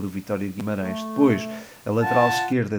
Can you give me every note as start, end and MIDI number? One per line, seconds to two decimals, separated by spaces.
0.81 1.60 57
2.03 2.48 65
2.03 2.48 78
2.03 2.47 81